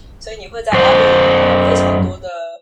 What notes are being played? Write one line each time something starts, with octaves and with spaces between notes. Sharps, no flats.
F#2 C5